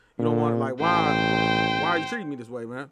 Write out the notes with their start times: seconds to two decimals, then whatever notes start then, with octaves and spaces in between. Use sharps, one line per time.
0.19 A#2
0.80 A1 C5 G5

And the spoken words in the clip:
you don't want like why why are you treating me this way, man?